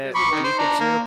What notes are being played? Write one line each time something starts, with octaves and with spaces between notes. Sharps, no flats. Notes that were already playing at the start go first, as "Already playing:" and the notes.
B5 C#6 D6
D#3
C5
D4 A#5
A#3